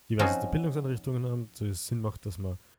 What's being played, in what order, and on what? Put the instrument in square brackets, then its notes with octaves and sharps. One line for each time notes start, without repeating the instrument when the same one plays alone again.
[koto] F3 C4 C#4 D#4 F4 F#4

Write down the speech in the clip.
diverseste Bildungseinrichtungen haben, so wie es Sinn macht, dass wir